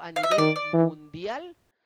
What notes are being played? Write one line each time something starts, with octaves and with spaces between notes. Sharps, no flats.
F5
E5
D#5
D#3 D5
D5
E3